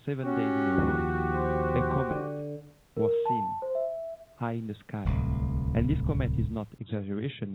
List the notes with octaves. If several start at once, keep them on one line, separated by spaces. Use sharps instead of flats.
C#4 F#4 G4
D#2 F3
C5
D3
A#4
A5
C5
E5
D1 C2 A2